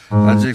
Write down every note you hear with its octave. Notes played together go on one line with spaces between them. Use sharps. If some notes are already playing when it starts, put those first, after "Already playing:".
G#2